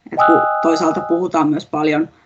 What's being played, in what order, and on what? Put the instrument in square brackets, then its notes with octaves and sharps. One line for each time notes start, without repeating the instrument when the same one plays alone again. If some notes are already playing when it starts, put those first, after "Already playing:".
[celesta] D#5 G5 G#5 D#6 E6 F#6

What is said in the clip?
Et kun toisaalta puhutaan myös paljon